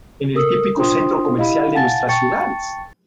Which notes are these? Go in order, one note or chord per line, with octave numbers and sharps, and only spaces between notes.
A4 A#4 D#6 E6
D4 F4 C5 G5 C6 D#6
E4 G4 D#5 F5 B5
F5 F#5 G#5 A5 A6
G5 A5 C#6 A6 C#7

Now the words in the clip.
en el típico centro comercial de nuestras ciudades.